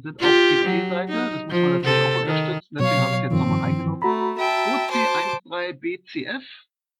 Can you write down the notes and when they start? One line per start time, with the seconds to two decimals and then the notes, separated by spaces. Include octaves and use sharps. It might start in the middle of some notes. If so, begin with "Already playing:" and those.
0.20 F4 G4
0.65 F#3
1.08 D#4
1.50 F3
1.84 C3 A4
2.26 D#3
2.80 B2 F#3 C#5 F5
3.31 G2 D#3 F3 C4
4.02 A3 F#4 A#5 B5
4.38 E5 G5 A5
4.90 C5 A5 D6